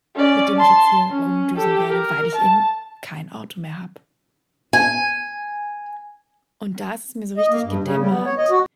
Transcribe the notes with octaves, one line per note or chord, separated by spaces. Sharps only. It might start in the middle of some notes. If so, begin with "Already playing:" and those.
C#4 D5
A5 C6
C#4
G4 A4
A#4
A5
G#5
D#5
A#3
G2
C#3
G3
B3
C#5
D#5
F#4